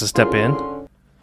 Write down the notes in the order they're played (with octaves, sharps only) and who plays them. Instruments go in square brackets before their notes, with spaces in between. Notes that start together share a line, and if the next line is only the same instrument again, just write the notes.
[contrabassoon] C2 [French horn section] D3 C#4 [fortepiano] F4 G#4 A#4 [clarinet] C6